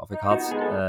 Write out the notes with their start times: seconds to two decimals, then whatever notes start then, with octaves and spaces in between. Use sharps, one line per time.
0.11 D#4
0.31 B3 F#4
0.51 G#3 G#4
0.61 A4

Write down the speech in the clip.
Of ik had